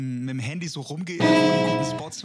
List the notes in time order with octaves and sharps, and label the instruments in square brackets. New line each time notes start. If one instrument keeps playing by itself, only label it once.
[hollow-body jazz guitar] B1 D#4 [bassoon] G#2 [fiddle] E4